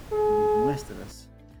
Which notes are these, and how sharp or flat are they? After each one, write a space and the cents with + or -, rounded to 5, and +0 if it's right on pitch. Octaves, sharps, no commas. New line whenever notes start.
G#4 +30